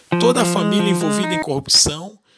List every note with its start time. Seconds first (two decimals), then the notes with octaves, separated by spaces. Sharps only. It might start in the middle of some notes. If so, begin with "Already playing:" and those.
0.12 F3
0.35 F3
0.57 G#3
0.79 F3
1.01 G#3
1.23 D#4